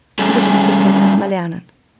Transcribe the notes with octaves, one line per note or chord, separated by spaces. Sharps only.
G3 G#3 C#4 G#4 A4